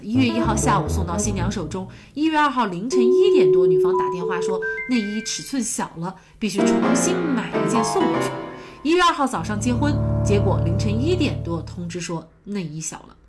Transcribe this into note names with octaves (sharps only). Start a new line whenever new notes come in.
A2
E4
C#2
D3
D#3
E2
G#3
G#1
A#1
F#4
F#4
B5
A4
G6
C7
D7
A#2 F#3 G3 A#3 E4
A#1 C4 G#4 C#5 D5 E5
D3 G3 A3 D#4 E4 A4
F5 G#5 A#5 C6 C#6
E3 F#4 B5
C3 D5
A1 D2